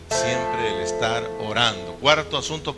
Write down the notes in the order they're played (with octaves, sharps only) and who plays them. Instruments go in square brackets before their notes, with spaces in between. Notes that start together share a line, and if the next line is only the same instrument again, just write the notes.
[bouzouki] F3 A3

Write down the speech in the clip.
siempre el estar orando. Cuarto asunto